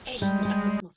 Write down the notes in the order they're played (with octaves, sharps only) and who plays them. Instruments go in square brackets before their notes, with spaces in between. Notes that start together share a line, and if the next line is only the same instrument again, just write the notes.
[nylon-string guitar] G3 [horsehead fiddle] G#3
[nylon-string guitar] G3